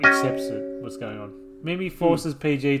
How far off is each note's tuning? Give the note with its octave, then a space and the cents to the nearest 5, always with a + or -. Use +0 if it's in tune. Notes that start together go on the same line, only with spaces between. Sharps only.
C#4 +0 G4 -40 D#5 +5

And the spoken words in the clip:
accepts it. What's going on? Mimi forces PG